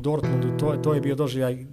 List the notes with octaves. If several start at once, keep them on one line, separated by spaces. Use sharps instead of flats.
B2 E3